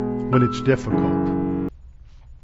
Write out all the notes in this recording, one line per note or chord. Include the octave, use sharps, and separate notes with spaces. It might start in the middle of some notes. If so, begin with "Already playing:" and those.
Already playing: B2 G#3
E6
F#2 C#3 E3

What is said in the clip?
when it's difficult.